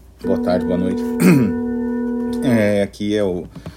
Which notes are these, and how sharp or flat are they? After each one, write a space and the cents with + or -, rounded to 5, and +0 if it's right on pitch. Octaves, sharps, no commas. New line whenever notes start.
B3 -30 F#4 +0 A4 +30